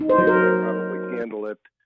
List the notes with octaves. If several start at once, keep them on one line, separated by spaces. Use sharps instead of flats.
D#4
C5
F#3
A#4